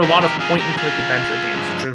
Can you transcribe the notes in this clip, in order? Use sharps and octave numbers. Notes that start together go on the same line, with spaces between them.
F2 D#3 G3 G4 A#4
G4 A#4
F4 G#4
G4 A#4
A#4
F4 G#4
G2 F3 G#3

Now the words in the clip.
a lot of point and click adventure games, which are